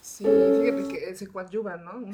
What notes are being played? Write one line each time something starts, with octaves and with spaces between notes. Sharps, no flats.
C#4 A4